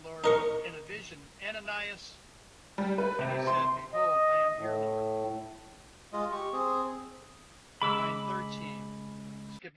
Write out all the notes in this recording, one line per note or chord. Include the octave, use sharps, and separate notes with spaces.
D#4 A#4 C#6
G3
B4
C3
C6
D#5
A2
G#3 F4 D#5
G4 C#6
C4 G#4
C#3 G#3 B5 D6 E6